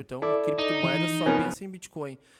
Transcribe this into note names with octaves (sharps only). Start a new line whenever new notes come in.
E4 A4 D5 D6
D#4
E3
C#3 F3 B3 A#4 C#5 G#5